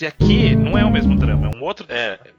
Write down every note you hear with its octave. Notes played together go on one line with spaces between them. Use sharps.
B1 D#3 F#3 G#3
A1 C#3 A3
D1 G#1 G#2 A#3
D2 G3 C#4
F#1 D2